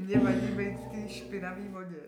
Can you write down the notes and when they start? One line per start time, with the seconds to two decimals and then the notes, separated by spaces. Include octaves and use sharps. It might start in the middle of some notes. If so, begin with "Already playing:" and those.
0.14 C2 B2 A3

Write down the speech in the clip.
Mě vadí být v té špinavé vodě.